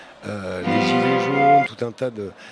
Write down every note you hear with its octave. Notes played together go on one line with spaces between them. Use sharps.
F3 G3 B3
F5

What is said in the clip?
euh, les gilets jaunes, tout un tas de,